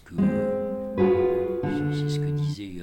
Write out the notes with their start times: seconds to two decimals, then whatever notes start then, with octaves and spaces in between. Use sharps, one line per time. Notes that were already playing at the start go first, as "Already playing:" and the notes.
0.18 G#3 C4
0.98 F4 F#4 G#4 B4
1.63 D3 A4